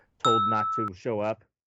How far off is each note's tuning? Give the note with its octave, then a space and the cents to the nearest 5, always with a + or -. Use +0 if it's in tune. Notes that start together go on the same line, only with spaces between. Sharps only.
E6 -10